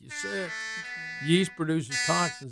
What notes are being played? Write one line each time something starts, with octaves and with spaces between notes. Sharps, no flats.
D4
A3
B3
B3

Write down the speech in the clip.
you sick. That's right. Yeast produces toxins